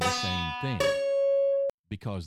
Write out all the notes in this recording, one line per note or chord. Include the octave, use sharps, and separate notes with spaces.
B3
C#5